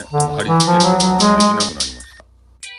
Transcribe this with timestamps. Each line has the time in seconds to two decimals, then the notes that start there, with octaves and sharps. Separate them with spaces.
0.13 D3
0.48 E3
0.66 F3
0.83 F#3
1.01 F#3
1.20 G#3
1.37 G#3